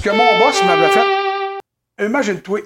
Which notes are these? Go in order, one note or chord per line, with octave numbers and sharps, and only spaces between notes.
A4
G4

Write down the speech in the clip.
que mon boss m'avait fait, imagine-toi,